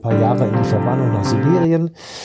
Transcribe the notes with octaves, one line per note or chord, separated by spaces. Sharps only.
D3 G3
C3 F3
C3